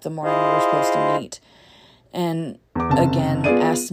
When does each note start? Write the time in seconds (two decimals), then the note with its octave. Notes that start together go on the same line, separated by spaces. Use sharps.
0.24 E4 F4 G#4 C5 D#5 F5
2.75 E2 D6
2.90 F#1 C3 A5
3.44 B3 F4 G#4 D5 D#7